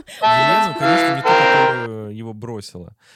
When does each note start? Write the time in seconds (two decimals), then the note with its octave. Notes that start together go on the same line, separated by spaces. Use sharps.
0.23 E5 A5
0.82 E3 F5
1.26 A#4 C5 G5